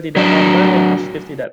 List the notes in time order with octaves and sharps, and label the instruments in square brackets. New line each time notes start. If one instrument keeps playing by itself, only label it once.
[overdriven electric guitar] F#3 D4